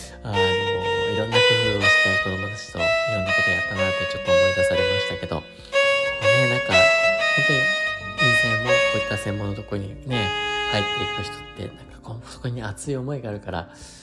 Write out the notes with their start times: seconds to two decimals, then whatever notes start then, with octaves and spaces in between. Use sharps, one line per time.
0.33 A#4
0.82 A#4
1.32 B4
1.81 D#5
2.79 E5
3.27 D#5
3.76 C#5
4.26 C#5
4.74 B4
5.72 C#5
6.22 C#5
6.71 E5
7.19 D#5
8.17 D#5
8.66 C#5
10.13 G#4